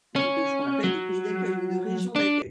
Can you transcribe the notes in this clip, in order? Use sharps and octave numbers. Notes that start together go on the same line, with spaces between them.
C#4
F#3
D4